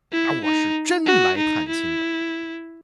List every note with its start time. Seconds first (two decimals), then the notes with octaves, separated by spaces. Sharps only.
0.12 E4
0.44 D#4
1.06 F#4
1.38 D#4
1.68 E4